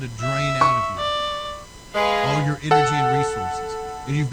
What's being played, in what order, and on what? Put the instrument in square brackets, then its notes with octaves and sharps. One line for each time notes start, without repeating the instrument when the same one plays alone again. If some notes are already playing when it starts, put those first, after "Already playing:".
[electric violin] E5
[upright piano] C#6
[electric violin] D5
[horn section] G#3 [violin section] G#4 B4 F5
[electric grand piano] A4 F#5